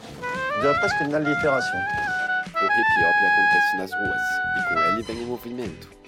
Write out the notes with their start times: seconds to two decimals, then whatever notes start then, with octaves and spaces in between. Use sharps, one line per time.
0.22 B4
0.36 C5
0.50 D5
0.63 E5
0.78 F5
0.91 G#5
1.25 F5
1.45 F5
1.59 F#5
1.73 G5
1.87 G#5
2.08 F#5
2.28 F#5
2.56 E5
2.69 G#5
2.83 A5
2.97 G#5
3.92 F#5
4.65 F5
4.76 E5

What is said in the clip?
On dirait presque une allitération. O hip hop acontece nas ruas e com ele vem o movimento.